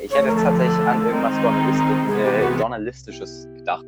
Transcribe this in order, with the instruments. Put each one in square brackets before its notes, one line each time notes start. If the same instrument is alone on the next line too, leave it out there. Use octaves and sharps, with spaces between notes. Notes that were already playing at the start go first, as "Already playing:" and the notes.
[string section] D3 F3 A3 [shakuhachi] C#5
[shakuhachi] A#4
A4
A4
[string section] D#3 G#3 C4 D#4
[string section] C3 E3 G#3 B3 [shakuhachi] G#4
[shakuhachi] G4
F#4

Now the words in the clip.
Ich hätte jetzt tatsächlich an irgendwas Journalistisch, äh, Journalistisches gedacht.